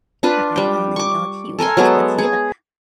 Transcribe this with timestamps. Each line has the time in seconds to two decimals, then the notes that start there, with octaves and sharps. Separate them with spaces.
0.23 D4 F4 B4
0.56 G3 G5
0.96 C#6 D6
1.59 A4 A#4 G#5 C6
1.77 F#3 G#3 B3 A4
2.18 G#4